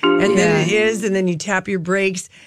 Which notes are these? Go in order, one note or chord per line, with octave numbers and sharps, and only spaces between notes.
F3 D4 G4
A#2